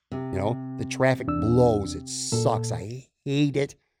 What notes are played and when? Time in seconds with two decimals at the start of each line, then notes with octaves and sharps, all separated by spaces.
0.12 C3
1.27 E2 D4 E6
2.32 A#2 A4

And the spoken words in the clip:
You know, the traffic blows. It sucks. I hate it.